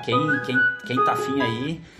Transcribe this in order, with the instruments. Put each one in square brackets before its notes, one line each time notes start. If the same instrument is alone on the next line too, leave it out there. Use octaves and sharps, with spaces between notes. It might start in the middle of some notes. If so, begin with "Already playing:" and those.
Already playing: [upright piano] G#5
[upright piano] B4 [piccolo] D#6
[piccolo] F#6
G#6
F#6
[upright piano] G#4 [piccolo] D#6
[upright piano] G#4
[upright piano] B5 [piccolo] G#6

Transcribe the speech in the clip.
Quem, quem, quem tá afim aí,